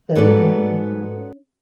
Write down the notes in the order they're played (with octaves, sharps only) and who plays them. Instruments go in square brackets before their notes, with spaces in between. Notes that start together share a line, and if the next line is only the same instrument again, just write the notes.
[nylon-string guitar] G#2 B3 F#4 A4 D5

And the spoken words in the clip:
Tự giải nghiệp mà